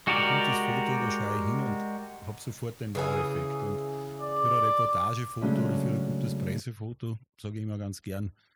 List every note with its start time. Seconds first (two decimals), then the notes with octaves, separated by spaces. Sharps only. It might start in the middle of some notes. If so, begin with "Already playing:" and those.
0.07 G#3 F#4 G4 A#4 D5
2.95 C#3 E3 G#4
4.21 D5
5.41 C#3 F#3 G#3 A3 C#4 D4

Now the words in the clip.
Ein gutes Foto, da schaue ich hin und habe sofort den Wow-Effekt. Und für ein Reportagefoto oder für ein gutes Pressefoto sage ich immer ganz gern,